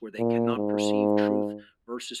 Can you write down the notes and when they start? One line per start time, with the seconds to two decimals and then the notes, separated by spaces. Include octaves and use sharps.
0.19 A#2
0.56 G#2